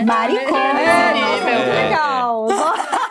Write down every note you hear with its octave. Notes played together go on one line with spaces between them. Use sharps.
B4 G5 G#5
G4 C#5 D5 G#5
A2 C4 D5 A5 D6
G#4 A#4 C#5 G#5
F#4
D#2 A2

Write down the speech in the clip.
Tipo, nesse É, nossa, muito É, legal.